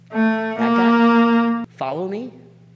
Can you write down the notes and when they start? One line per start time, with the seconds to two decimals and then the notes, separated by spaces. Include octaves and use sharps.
0.12 A3
0.58 A#3